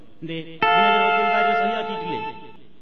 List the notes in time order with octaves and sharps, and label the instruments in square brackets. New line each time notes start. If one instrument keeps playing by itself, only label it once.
[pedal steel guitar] A4 [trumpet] F5